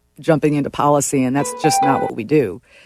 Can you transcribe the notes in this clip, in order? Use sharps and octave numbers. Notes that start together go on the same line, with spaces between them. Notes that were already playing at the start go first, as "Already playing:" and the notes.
B4
G5
B4